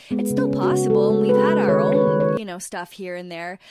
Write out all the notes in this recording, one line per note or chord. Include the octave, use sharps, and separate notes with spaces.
G#3 B3
C#3
C#4
C#3
F#4
C#3
G#3 A4
G#3
G#3 B4
G#3
D#3 C#5
G#3
B4
D#3
C#5